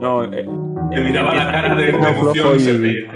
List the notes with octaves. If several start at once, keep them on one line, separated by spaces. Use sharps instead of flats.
G2
D#3 F#3
E2
D#3 F#3
E2
D#3 F#3
A2 B4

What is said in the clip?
no, eh, Te miraba la cara de, emoción y se y reía.